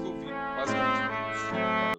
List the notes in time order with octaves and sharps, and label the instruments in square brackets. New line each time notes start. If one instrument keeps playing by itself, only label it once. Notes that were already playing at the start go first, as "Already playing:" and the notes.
Already playing: [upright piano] E3 A3 C4 E4
[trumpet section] C#4
[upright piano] A2 G#3 C#4 [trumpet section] C4
[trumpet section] A3
[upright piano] A2 F#3 C4 [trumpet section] A3